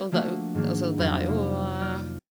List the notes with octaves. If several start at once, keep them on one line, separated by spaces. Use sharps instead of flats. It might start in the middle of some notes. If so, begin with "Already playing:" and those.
F3 A3 A#3 D4 F#4
G#2 D#3 F#3 A#3 D4
F2 F#3 B4 F5 A#6
C3 A#3 D#4
D5 F6 G6